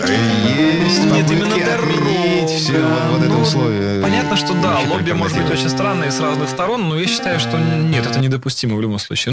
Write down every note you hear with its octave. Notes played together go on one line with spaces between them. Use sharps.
C4
A#2 A#3
A#2 A#3
G#2 G#3
D#3 D#4
F3 F4
D4
D#3 D#4
F3 F4
F4
D#3 D#4
D3 D4
C3 C4
A#3
C4
A#2 A#3
A#2 A#3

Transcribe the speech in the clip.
Есть Нет, именно отменить дорога. все вот, вот это Ну, условие. Понятно, что да, Значит, лобби может быть очень странное с разных сторон, но я считаю, что нет, это недопустимо в любом случае.